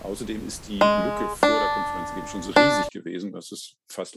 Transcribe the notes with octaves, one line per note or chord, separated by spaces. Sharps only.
G#3
D4
D4